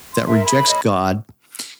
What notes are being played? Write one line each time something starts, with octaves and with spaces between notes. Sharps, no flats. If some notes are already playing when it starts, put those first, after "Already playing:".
C6
A#4 E5
G#4 B5
C#5 D#5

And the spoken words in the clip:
that rejects God